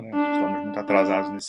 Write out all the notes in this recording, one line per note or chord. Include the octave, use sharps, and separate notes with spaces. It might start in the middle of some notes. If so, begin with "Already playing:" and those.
D4
D4